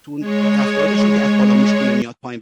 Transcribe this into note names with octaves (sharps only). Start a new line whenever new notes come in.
G#3 C#5